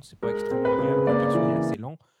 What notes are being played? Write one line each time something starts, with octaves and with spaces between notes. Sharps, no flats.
G#3 A#4
C4
B4
C#3
A#3 D5
E3